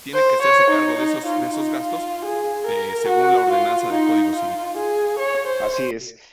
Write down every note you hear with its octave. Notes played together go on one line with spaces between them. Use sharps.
C5
C#5
D#4
D#4
F4
D#4
F4
G#4
A#4
F#4
F4
D#4
F4
G#4
C#5
C5